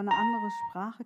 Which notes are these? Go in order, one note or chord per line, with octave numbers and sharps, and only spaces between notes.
A#5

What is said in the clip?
eine andere Sprache